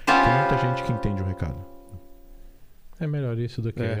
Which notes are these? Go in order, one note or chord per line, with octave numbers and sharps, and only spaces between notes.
B3 C#4 F4 G4 C5